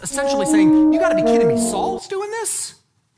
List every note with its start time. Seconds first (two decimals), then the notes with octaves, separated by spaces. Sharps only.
0.14 C#4
0.47 D#4
0.92 E5
1.22 A#3
1.54 B1